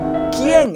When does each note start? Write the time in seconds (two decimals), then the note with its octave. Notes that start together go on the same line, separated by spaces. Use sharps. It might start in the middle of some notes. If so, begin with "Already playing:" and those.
Already playing: E2 C3 D#3 E5 F#5
0.14 E5
0.44 C#5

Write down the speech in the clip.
¿Quién?